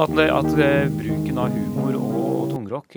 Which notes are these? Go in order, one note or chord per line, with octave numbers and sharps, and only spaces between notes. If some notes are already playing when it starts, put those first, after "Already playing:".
D#2 D#3 A#3 D#4 G4
D#2 D#3 A#3 D#4 G4
E2 D#3 G#3
E2 D#3 G#3
C#3 G#3 B3
C#3 G#3 B3
C#3 G3 C#4 E4 G4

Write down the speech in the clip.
at, at, eh, bruken av humor og, og tungrock